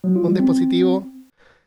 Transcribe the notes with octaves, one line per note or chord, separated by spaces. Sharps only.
F#3
F4
G3
C4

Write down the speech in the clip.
un dispositivo